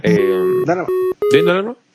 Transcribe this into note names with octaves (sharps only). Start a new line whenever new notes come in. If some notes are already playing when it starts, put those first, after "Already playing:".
F3
F#4
F#4
G#4